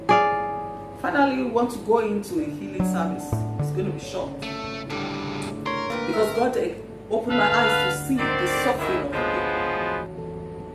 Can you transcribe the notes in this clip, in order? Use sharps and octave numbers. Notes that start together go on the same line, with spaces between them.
G#4 D5 F5
F#3
A2
D3
A3
A2 D3 G3
A#4 C#5 C6
A#3 F4 B4 G5
E5
A4 B4 F5
D#3 C4 D5
F#2 D#3 E4
F3 G#3 B3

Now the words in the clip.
Finally, we want to go into a healing service. It's going to be short. Because God eh, opened my eyes to see the suffering of the people.